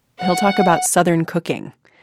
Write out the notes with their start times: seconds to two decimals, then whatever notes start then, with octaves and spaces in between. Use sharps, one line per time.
0.23 F#5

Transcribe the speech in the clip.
He'll talk about Southern cooking.